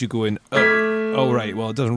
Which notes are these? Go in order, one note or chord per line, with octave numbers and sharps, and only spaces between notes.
A3 D6 F6 G#6 B6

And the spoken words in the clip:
you going, uh, "Oh right, well, it doesn't